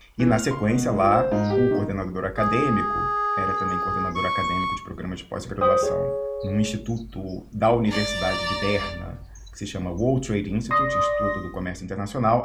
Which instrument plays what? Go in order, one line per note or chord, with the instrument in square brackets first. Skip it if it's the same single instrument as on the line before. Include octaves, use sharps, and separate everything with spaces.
[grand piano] E3
F6
C6
B2
G#3
F4
C5
G#2
G4
D#3
[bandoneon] G#4
C#6
[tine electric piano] C5 G5 D#6
G#4 C#5
[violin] D5 A#5
[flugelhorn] D5 [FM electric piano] C6 D#6 A#6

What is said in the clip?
E na sequência lá, o coordenador acadêmico era também coordenador acadêmico de programas de pós-graduação num instituto da Universidade de Berna, que se chama World Trade Institute, Instituto do Comércio Internacional.